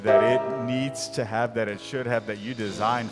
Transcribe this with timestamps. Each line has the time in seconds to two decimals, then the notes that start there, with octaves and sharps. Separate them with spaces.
0.07 G4 A#4 E5